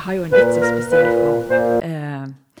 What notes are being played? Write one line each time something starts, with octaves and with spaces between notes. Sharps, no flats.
A#2 B4
A#4
A#2 B4
A#2 C5